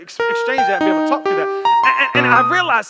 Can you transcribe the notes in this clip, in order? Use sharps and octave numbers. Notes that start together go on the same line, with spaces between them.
A#4
G5
D#4
G4
A#5
C6
B2
D#6